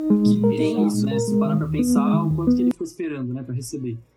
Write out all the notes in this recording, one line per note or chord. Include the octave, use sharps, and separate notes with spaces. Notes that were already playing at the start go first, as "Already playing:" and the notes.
Already playing: D#4
G#3
A#2
A#4
D#4
G#3
A#2
A#4
G#3
D#3
D#2
B3
G#3
D#3
D#2
B3